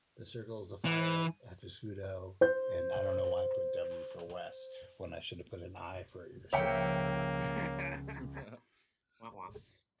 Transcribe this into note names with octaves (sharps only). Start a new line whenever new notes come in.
E3
C5 G6
C#2 F3 A#3 C#5 E5 G5 C#7